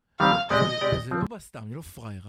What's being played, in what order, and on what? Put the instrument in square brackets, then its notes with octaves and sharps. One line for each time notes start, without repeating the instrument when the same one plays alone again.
[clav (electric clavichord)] D#3 G3 C4 [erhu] F5
[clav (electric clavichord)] G#3 C4 G4 D5 [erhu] D#5
[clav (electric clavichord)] G#3 C4 G4 D5
F3 C4